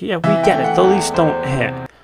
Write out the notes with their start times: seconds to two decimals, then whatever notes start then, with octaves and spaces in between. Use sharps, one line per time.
0.24 E3 E5
0.43 G5
0.54 A3
0.64 F#5
0.84 E2
1.14 E2 C5
1.44 C3